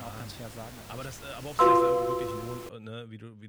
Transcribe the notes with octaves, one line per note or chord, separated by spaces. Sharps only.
F4 F#4 B4 F5 C6 E6